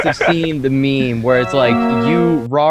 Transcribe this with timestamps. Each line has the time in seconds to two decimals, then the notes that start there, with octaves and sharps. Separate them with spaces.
1.29 F#3 E5 E6
1.66 A#3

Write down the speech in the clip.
have seen the meme where it's like you raw